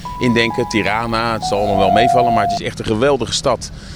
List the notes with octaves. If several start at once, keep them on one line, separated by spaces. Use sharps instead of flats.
B5
B5
G#5
F#5
E5
F5
F#5
F5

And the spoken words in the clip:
indenken, Tirana, het zal allemaal wel meevallen. Maar het is echt een geweldige stad.